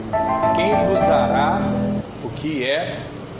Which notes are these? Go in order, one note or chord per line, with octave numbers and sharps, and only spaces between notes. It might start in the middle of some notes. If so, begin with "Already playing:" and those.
Already playing: A2
A1 E5 A5
G5 C6
A1 E5 A5
E5 A5
E2 D5 G5
E5
E1 D5 G5
E3
E1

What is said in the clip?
quem vos dará o que é